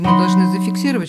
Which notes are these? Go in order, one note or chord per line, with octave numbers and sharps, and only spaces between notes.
F#3 D#4 B5 C6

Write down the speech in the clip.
мы должны зафиксировать,